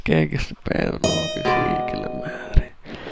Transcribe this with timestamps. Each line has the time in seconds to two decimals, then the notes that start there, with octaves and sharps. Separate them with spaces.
1.04 D#5
1.45 B2 G#3 D5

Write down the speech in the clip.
qué? Que este pedo, no, que sí, que la madre.